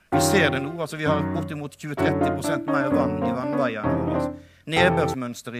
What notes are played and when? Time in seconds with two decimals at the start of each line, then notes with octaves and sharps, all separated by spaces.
0.12 F#2 D#3 F#3 F4 G4
1.06 F#2 D#3 F#3
1.97 F#2 D3 F#3 E4 F#4
2.21 D#4 F4
2.44 D4 E4
2.68 C#4 D#4
2.80 D4
2.90 F#2 D3 F#3 B3 C#4
3.21 A#3 C4
3.43 D4
3.53 B3 C#4
3.83 F2 C3 E3 C#4 D#4
4.07 D#4
4.14 C4 D4
4.76 F2 C3 E3 G4 A4